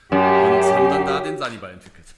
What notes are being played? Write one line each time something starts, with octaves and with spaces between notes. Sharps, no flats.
F#2 G4